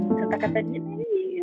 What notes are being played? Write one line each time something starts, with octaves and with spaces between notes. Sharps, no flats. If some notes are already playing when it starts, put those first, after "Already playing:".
Already playing: F3 F#3 D4 F4
A3
D4
E3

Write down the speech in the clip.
em Santa Catarina e